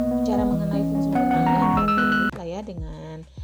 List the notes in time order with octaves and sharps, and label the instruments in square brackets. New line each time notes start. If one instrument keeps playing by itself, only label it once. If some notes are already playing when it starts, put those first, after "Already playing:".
Already playing: [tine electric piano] A#3 B3 D#5
B3
B3
E3
C#4
C#4
B3 F#5
E3 F#5
A#5
G#3
C#6
G#3 E6
E6
B3 F#6
F#6